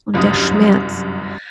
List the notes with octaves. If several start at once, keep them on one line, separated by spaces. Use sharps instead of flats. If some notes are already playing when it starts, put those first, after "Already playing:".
G1 C2 F#2 D#6